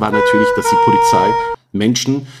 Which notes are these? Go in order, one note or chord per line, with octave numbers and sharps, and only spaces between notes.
B4
A#4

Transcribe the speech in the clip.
war natürlich, dass die Polizei Menschen